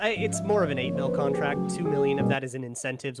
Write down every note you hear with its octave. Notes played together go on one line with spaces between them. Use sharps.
G#2 F3 G#3 C#4 F5
E5
D#5
C#5
D3 F3 A#3 C#4 C#5
C5
B4
G#4
G4
C#3 F#3 A3
G#4
B2 G3 A#3 C#4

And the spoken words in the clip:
It's more of an eight mil contract. Two million of that is in incentives.